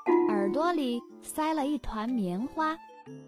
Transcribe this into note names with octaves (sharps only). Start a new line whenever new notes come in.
D#4 F4 F#4 F#5 A5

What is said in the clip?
耳朵里塞了一团棉花，